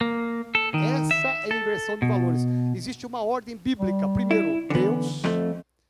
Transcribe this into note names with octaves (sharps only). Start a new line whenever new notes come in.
A#3
A4
D#3
E5
A4
B2
G3
E4
D3 E3 B3
F2 A3